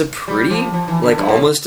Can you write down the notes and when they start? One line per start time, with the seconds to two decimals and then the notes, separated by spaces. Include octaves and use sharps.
0.28 G3
0.50 F3
0.74 F3
0.88 E3
1.04 D3
1.18 G2
1.29 A2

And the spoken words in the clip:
a pretty like almost